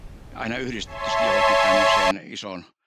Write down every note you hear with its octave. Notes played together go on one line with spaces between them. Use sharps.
C#5 E5 G#5 A5 C6